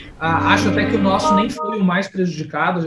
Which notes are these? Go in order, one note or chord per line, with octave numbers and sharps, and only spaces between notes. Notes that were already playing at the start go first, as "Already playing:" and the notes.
G2 D3 G#3 C4